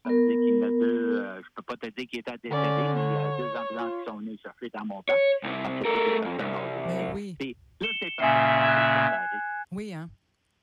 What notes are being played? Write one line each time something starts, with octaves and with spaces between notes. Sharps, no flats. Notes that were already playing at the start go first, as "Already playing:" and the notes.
B3 A#4
D3 C#4 D5
C#5
F4
C#5
C2 C3
A3 A#4
F2
C2
C#7 E7 G7
A#2 C#3 E5 G#5 C7
F#6 G#6